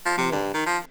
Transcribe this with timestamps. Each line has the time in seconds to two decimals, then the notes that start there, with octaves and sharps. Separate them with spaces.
0.06 F3
0.18 C3
0.32 G2
0.54 D#3
0.66 F3